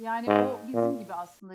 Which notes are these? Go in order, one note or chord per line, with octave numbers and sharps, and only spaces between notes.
G#2
A#2